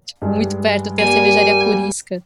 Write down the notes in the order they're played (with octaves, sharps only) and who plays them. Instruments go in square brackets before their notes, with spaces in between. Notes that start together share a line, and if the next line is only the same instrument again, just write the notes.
[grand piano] G2 G#3
[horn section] G3 A#3 [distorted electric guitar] G#5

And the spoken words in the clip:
tipo, muito perto, tem a cervejaria Curisca.